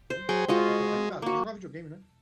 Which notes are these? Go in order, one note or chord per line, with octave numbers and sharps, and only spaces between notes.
C5
F#3 G#4 G5
G#3 F4 F#4 D#5
A#3 F#4